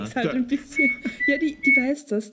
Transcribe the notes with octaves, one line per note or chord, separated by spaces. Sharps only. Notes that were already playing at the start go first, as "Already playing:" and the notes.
C#7
B6
C#7